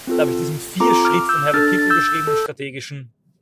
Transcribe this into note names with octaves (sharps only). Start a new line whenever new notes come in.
C4 F4 A4
C4 F4 A4 A#5 D6
D6 F6
E6 G6
D4 A4 F6 A6
A6
E6 G6
A4